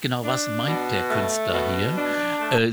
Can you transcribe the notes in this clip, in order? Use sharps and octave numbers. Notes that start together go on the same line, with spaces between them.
D4
B2
A3
B2
D4
A3